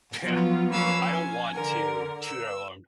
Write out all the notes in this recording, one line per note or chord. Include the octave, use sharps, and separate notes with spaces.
F3 F#3 B3 F4
F3 A#3 C#4 B4 F5 E6
G#5
D3 A#4
E6